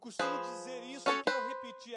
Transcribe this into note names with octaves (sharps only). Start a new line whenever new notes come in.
F3 G#4 B4 C5
C#4 F#4 A4 B4 C#5
B4 C5